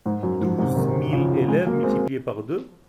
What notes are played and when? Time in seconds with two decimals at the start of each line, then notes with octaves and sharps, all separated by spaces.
0.06 G#2
0.23 F#2
0.41 G#2
0.58 G#2 C3
0.76 C3 D#3
1.13 C#3 F3
1.48 F3 G#3
1.65 F#3 A#3
1.83 G#3 C4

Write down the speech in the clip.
12 000 élèves multipliés par deux,